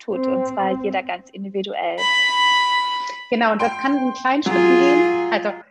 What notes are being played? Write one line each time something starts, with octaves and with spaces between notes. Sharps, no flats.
C4
B5
G5 C6 D7
F#3 F4 G#4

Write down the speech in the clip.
tut, und zwar jeder ganz individuell. Genau, und das kann in kleinen Schritten gehen. Also